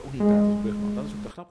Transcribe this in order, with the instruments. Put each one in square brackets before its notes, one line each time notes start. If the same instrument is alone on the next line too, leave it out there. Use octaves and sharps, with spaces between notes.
[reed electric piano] G#3